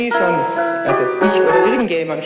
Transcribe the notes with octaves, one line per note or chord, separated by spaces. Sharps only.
E4 A#4
E4 B4
F#4 G4 D5 D#5
F#3 F#4 G#4 F#5
F#4 G#4 F#5 A5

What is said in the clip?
ich schon also ich oder irgendjemand